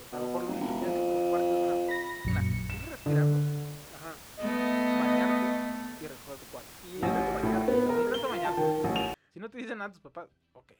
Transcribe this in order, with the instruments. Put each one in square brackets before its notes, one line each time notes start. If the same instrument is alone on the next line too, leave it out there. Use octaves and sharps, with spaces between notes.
[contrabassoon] B2
F1
E1
F2
[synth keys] B5 A#6
A#1 F#2 C#7
[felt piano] E7
D3
[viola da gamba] A3 B3 [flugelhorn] D#5
[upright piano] A1
A2
B3
A#4
G7
F4
A5
D#3
A1
F7